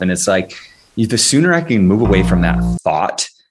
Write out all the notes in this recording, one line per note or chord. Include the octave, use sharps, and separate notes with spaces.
A#1